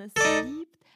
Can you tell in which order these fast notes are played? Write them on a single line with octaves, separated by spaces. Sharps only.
A4 D5 D#4